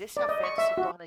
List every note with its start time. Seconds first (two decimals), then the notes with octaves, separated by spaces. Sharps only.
0.17 D5
0.29 D#5
0.44 C#6
0.58 E5
0.78 F#4